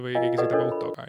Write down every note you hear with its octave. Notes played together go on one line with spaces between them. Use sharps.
F4 A#4 D#5 F5 G#5
G4 A4 B4 D5 D#5 F#5
D4 A4 A#4 C#5 D#5
B5